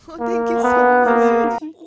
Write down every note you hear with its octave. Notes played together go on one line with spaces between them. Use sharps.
A#3
B3
A#3